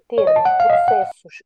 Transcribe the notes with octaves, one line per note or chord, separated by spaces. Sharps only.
C#5
D#5
A5
F#5
F5
D#5
F5
F#5